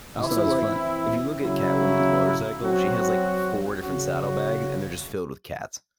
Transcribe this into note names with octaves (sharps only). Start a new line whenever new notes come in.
E3 C4 E4
C#3 F#3 C#4 E4
F#3 C4 F#4
C#3 F#3 C#4 F#4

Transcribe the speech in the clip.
I Also, also was like fun. if you look at Catwoman's motorcycle, she has like four different saddlebags, and they're just filled with cats.